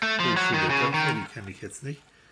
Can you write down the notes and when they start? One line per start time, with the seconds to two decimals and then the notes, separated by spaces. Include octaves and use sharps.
0.03 A3
0.20 F3
0.37 F#3
0.54 D#3
0.70 C#3
0.94 D#3